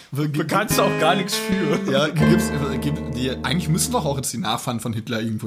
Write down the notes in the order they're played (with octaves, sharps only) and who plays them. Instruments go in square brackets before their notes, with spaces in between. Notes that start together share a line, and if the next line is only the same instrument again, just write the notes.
[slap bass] D#3 C4 [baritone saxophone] G#3
[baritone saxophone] A3
[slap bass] G3
[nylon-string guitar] D#2 A3 C5